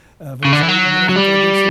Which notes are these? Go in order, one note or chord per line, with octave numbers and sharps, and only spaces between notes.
C#3
D3
E3
F#3
F#3
G3